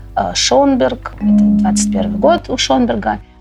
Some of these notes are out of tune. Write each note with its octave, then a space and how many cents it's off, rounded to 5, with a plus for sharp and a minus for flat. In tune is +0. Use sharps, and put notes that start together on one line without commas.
G#3 +0 C#4 +15